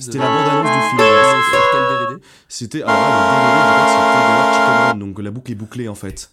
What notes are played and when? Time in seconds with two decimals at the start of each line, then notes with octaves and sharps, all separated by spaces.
0.19 C#4 A4 C#5 B5
0.63 A3 D#4 G#5 C6
0.99 A4 C#5 E6 G#6
1.53 B4 C#5
2.87 A3 C#4 A#4 F5 C6